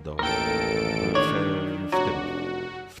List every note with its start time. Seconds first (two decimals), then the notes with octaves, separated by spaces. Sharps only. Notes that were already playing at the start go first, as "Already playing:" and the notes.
0.19 A1 D#2 A4 A#4 G5 D7
1.15 D#3 D4 C#5
1.92 F1 F#3 F#4